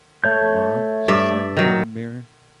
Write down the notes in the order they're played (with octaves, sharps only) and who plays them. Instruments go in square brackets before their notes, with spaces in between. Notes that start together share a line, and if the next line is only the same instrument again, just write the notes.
[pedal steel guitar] A3 C#5 G6
[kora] G2 D5 E5
D#3 F#3